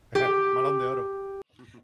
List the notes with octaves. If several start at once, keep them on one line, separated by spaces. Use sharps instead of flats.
G4